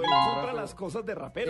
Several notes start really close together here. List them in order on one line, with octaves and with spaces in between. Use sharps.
G#5 B5 F5 C6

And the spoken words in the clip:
Pero él compra rapero. las cosas de rapero.